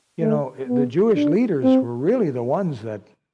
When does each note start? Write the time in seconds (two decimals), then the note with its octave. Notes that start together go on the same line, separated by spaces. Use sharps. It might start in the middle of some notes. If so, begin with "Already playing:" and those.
0.20 A3
0.68 B3
1.15 D4
1.64 C4